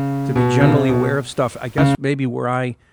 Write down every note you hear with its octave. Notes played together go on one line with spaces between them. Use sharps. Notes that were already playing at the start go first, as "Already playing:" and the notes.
Already playing: C#3
B2
C#3
C3
B2
C#3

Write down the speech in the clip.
to be generally aware of stuff. I guess maybe where I